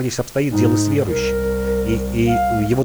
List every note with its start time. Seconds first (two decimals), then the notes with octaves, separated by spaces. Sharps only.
0.51 G#2 D#4
1.09 C2 A#4
2.27 F5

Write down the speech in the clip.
здесь обстоит дело с верующими. И, и его